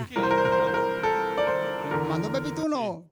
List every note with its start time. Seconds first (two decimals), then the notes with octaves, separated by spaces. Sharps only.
0.16 C2 C3 E3 A#4
0.23 C5
0.31 A#4
0.38 C5
0.45 A#4
0.52 C5
0.60 A#4
0.67 C5
0.74 A#4
1.03 A4
1.38 D5
1.47 C5
1.91 E2 D3 A#4